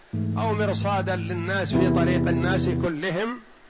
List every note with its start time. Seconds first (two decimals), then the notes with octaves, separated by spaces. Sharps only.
0.13 G#2 E3 A3
1.73 E2 C3 E3 B3 E4